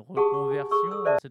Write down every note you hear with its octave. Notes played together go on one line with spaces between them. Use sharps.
G4 G#4 F#5 A5 C#6 D#6
C#6
G#5
G#4 A4 C#6 E6
A4 D#6 E6
A4 C5 D5 E5 A5